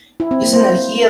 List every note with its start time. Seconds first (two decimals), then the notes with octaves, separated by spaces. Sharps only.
0.20 E4
0.31 C4
0.42 A#3
0.53 C5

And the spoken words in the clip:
Esa energía